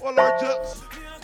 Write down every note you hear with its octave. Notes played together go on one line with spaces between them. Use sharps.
C5 E5 A5 C#6